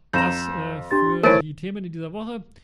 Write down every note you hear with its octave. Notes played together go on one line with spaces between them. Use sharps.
F2 A#5 G6 E7
D4 G4 C6 A6
E3 A3 A#4 C5 C#5 A6 D7